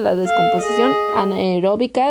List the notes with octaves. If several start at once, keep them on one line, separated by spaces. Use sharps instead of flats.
A4 F5
G#4 D#5